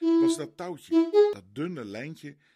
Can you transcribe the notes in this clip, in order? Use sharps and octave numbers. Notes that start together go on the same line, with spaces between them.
E4
E4
G#4